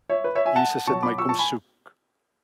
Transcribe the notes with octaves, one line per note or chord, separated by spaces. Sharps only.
C#5 E5
B4
C#5 E5
E5 G#5
F#5 A5
B2 F#3 A5 C#6
B5 D6
C#6 E6
A5 C#6
G#5 B5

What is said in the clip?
Jesus het my kom soek.